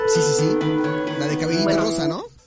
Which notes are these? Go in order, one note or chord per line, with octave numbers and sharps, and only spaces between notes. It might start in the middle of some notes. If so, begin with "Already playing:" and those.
Already playing: A4 B4
B3
D#3
D#3 B4
D#3 C#5
D#3 B4
B3
E3
E3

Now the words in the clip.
Sí, sí, sí. La de cabellito Bueno. rosa, ¿no?